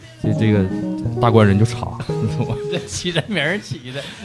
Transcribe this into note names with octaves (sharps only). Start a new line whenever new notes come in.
D#3 C#4
C#4
G#3
D#4
F#3 C#4
G#3 D#4
F#3
A#2
F#4
D#3 G#4
D#3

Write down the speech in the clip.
这这个大官人就擦，我这起这名儿起的